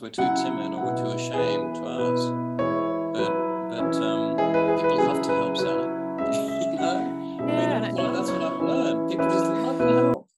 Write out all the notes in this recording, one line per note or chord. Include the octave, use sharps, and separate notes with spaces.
C#3 F#3 E4 F#5
B2 B3 E4 F#5
G#4
E3 B3 E4 B4
B2 B3 E4 B4
E3 G#3 E4 C#5
F#3 E4 B4
E3 C#4 E4
E3 G#3 E4 G#4
B4
G#4
B4
C#3 F#3 E4 G#4
B4
C#3 F#3 C#4 E4 B4
C#3 G#3 C#4 E5
E5
C#3 F#3 E4 F#5
B2 G#3 C#4 E4 E5
C#3 F#3 B3 E4 C#5
C#5
E3 C#4 E4
E3 C#4 E4 B4
B2 B3 E4 B4